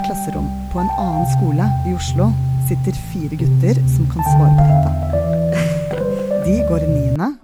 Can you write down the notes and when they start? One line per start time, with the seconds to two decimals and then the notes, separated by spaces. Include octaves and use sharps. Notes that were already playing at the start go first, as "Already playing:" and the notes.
Already playing: G3 G5
0.34 C2
0.78 C2 A5
0.89 G5
1.00 F5
1.13 G5
1.22 C3
1.65 E2 G5
2.08 C3
2.52 A1
2.95 A1
3.40 C3
3.83 D2
4.19 A5
4.26 D3 G5
4.58 F5
4.70 E2 E5
5.03 E5
5.13 E3 D5
5.58 G1
5.93 B4
6.00 G3 C5
6.31 D5
6.45 D2
6.59 D5
6.88 B2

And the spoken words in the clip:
klasserom på en annen skole i Oslo sitter fire gutter som kan svare på dette. De går i niende